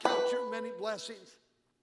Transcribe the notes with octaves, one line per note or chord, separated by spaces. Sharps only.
B4